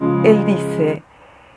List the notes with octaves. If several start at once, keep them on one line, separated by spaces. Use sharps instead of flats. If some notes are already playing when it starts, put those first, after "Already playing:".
Already playing: C#3 F3 G#3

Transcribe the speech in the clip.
él dice,